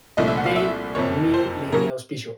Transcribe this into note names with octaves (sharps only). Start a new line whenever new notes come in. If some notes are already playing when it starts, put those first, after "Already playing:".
C2 A#2 F3 A3 D4 D#5
E5
F#5
F5
E5
F#1 F2 C3 C#5
C5
C#3 F#3 A#3 A#4